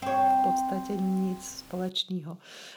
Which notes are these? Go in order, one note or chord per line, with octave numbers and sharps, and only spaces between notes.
C4 C#5